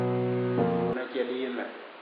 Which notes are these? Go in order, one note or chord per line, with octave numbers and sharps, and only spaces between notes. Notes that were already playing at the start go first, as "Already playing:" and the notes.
Already playing: B2 F#3 B3
F2 F3 A#3 F4 A#4